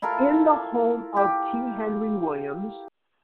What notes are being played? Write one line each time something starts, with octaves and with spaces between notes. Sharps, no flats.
E4 F4 A4 A#4
G4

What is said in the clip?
in the home of T. Henry Williams,